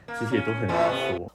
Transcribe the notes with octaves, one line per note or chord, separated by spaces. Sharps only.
A#3
C#4
A2 E3 A3
C3 B3